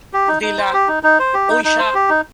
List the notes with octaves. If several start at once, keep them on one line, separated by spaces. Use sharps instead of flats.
G4
D#4
D#4
C5
G4
D#4
D#4
C5
G4
D#4
D#4
C5
G4
D#4